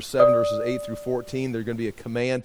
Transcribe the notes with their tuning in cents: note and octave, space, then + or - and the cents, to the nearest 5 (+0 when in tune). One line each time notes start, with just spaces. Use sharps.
D5 +0 D#6 +10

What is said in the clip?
7, verses 8 through 14, there's going to be a command